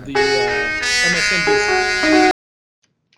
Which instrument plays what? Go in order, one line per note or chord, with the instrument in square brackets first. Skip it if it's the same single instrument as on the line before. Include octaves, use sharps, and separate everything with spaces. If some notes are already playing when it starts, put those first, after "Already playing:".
[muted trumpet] F#4 [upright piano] G#4
[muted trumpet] D#4
B3
G#3
[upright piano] G#4
F#4
D#4
F#4